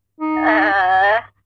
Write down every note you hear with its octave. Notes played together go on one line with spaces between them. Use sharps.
D#4